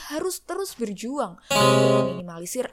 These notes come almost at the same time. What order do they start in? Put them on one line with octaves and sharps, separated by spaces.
C#4 G#3 C3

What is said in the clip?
harus terus berjuang untuk meminimalisir